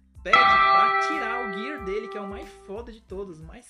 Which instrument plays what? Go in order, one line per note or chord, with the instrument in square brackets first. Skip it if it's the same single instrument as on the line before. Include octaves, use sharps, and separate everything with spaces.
[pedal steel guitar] G4 E5